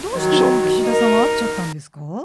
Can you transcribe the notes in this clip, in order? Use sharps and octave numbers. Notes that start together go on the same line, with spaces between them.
D#3 F#3
D#4 A#4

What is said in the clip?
どうしてでも岸田さんは会っちゃったんですか？